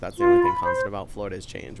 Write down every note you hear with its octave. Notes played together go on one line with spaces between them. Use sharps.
F4
B5
C5